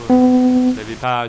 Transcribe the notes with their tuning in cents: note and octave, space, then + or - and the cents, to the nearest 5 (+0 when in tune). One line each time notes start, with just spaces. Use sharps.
B3 +35